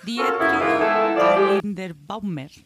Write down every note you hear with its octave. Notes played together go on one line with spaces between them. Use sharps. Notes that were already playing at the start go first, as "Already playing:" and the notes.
C#4 F4 F#4 A4 A#4
F#2 C#3 B3 E4
D#3 E3 G#3 E4 F4
G#3 A3 B3 E4 A4
F3 D5
G#3 G4